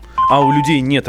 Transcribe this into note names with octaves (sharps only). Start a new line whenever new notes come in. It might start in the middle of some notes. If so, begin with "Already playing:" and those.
C6
B5
A5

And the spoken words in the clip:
а у людей нет